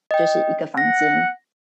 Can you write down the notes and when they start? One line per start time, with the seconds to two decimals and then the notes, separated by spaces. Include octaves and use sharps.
0.11 D#5 G5
0.77 F#5 A#6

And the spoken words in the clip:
就是一个房间，